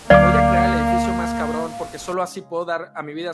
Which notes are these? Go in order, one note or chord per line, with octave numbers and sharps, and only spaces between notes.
D2 F#3 A#3 D5 F5 D6